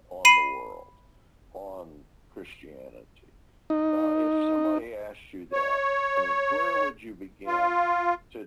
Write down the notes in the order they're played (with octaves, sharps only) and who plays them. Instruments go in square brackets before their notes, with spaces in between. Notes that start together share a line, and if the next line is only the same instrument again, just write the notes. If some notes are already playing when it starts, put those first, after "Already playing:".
[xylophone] B5 C7 D#7
[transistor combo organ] D#4
[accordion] C#5
F4